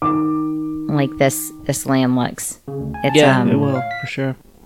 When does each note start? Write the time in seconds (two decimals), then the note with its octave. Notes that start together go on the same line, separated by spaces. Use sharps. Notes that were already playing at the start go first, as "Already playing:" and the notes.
0.02 D#3 D6
2.68 C#3
2.80 D2
2.94 G#5
3.09 A5
3.27 G3
3.45 A2
3.63 C#5
3.76 F5
3.91 B6